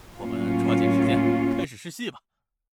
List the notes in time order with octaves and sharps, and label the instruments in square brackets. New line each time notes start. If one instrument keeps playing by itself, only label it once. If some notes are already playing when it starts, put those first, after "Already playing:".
[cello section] A2 F#3 A#3 C#4 F4